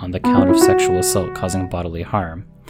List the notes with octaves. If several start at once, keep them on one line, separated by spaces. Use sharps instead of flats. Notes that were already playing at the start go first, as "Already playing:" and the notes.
B3
C#4
E4
F#4